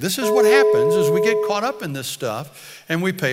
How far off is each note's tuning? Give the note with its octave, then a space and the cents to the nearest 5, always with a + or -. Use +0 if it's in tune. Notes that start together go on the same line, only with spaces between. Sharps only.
G#4 +40 E5 -30 B5 +25